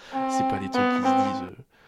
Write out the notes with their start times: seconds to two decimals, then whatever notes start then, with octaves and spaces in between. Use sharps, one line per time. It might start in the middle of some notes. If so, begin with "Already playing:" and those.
0.13 C4
0.75 B3
1.05 C4